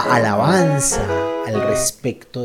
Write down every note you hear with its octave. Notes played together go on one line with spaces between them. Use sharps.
D#3 E3 G#3 B3 C#4
G2 G3
C#4
F#3 A3 A#3 F#4 G#4 C5
E4 G#4 B4
C3 F#4 D#5